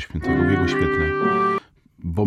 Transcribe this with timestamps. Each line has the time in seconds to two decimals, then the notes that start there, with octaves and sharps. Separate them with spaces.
0.22 D3 G3 C4 E4 F#4
0.35 F4
0.47 F#4
0.59 F4
0.66 F#4
0.71 G4
1.20 A2 F#3 A3